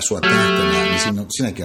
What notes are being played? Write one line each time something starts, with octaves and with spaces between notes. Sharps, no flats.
F#3 A3 G4 F6 G6 G#6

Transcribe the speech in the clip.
sua tähtenä, niin siinä on, siinäkin